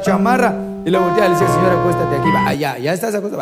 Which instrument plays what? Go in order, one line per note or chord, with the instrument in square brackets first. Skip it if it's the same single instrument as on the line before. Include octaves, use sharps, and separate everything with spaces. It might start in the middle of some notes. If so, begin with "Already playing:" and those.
[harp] G3 G4 E5
[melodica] F4
[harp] B1 C#6
[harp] G3 [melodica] B5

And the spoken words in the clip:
chamarra y le volteaba y le decía, Señor, acuéstate aquí, va, allá, ya estás acostado,